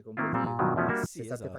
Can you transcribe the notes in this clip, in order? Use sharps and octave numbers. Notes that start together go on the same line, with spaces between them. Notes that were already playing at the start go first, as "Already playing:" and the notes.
D#3 A3 A#3 C4 E4 F4
A#2 G3 C4 A4
A#2
G2 B2 D#3 F3 F#3
E2 B2 F3 A3 C#4
G3 A#3 D4 F#4 A#4 E5